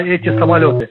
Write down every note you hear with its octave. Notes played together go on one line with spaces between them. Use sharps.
A2
B2